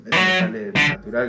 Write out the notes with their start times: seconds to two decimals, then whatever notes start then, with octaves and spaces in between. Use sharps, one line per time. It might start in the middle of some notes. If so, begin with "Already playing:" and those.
0.13 E3
0.17 F#3
0.76 D3